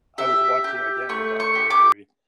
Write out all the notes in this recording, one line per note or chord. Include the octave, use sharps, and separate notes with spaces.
G4 E5
G4
A3 C#6
C#6
G4
D6